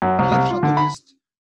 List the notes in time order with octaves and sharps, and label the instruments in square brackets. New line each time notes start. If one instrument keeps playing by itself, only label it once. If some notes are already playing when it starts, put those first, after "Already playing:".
[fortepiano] F#2
C2
C2
F4
D3
B5